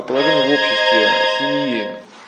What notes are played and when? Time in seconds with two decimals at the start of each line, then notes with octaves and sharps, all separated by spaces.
0.14 C5 D#5 A#5 G#6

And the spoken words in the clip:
положения в обществе, семьи,